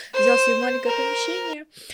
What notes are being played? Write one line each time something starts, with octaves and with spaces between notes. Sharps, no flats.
C5
A#4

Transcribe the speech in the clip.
взял себе маленькое помещение.